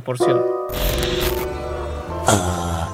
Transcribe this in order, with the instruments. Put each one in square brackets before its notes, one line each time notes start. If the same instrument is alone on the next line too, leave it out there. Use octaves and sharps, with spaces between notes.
[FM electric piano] F4 F#4 B4 D5 D#5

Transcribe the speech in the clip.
porción. Ah,